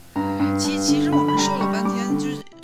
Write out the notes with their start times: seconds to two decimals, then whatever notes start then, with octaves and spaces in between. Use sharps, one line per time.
0.16 G2 A#5
0.40 G2
0.65 G2
0.88 D3
1.12 D3 B5
1.28 B5
1.37 G3 A#5
1.45 B5
1.61 G3 C#6
1.85 G3 D6
2.10 D3